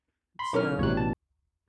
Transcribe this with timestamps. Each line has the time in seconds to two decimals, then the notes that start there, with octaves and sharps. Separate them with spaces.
0.39 B5 C6
0.53 B1 E3 C#4 A#4 F6
0.79 A1 B2 G3 C#5 F#6
0.97 A5